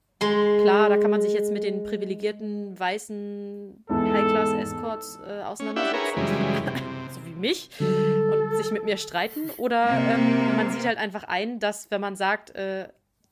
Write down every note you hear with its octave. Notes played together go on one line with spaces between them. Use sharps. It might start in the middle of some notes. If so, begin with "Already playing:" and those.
G#3 C6
E2 G#2 E3 A4
C#4
D4 E4 G4 E5 F#5
G#4 A#4 B4 C#5
F#2 C#3 E3 G3 G#3
C3
D3 F#3 G3 A4
C3 A#3